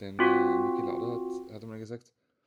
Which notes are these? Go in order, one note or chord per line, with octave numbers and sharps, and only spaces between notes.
C4 F4 F#4